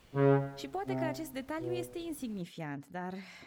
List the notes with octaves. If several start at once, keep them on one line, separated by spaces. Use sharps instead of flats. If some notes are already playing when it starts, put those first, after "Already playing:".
C#3
C3
B2